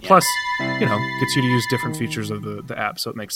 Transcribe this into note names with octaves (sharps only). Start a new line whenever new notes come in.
B5 A6 C7
C3 G3 E4
D#3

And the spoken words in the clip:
Yeah. Plus, you know, gets you to use different features of the the app, so it makes